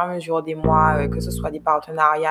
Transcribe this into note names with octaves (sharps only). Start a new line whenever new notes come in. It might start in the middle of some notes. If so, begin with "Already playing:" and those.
A#1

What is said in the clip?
à mesure des mois, euh, que ce soit des partenariats